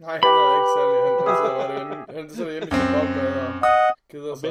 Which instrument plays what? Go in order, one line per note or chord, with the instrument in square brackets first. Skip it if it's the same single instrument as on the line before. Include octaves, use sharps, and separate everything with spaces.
[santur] G4 [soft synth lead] B4 [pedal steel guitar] B5
[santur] G4 G#4 E5
[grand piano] F#2 C4
[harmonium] D#5 F#5 [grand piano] D#6